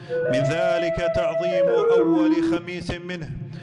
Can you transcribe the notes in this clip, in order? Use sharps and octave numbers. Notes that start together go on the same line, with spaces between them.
B4
D#5
E5
C#5
A#4
G#4
A#4
E4
D#4
E4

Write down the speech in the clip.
من ذلك تعظيم أول خميس منه